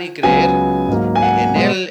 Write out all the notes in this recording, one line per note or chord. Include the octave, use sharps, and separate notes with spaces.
C#2 C#3 F#3 B3 G#5
G#2 F#3 A#3
G#5
F#5
B2 G#3 B3